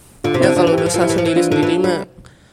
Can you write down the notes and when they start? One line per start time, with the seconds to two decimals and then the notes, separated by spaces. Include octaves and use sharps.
0.24 D3 D4 F4
0.34 C3
0.40 D3 C4 E4
0.56 D3 D4 F4
0.67 E3
0.72 E4 G4
0.78 E3
0.86 F3
0.94 E3 F4
1.01 F3 E4 G4
1.09 E3
1.18 F3
1.25 E3
1.36 D4 F4
1.52 D3
1.63 E3
1.84 G3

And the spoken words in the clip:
Ya kalau dosa sendiri sendiri mah